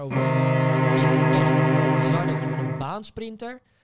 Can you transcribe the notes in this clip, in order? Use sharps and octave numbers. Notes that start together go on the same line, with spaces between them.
C3 D#3